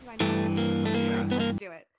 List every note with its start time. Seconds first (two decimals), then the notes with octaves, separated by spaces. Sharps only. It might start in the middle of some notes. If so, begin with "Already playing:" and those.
0.20 G2 E3 A3
0.57 A#3
0.85 A3
0.94 A#3
1.31 B3
1.40 A#3